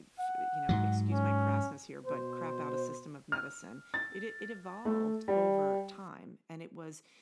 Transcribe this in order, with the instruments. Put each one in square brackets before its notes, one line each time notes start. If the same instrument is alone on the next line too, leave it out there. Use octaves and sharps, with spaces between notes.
[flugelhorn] F#5
[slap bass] G#2 F#3
[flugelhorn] C#4
[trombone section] B2 C5
[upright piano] F6
A6
A3
G3